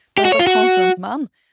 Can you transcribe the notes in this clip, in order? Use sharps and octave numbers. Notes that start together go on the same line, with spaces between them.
G4
F#4
C#5
F4
F#4